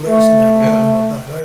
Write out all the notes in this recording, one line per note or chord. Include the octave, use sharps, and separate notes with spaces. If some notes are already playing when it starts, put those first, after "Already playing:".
A3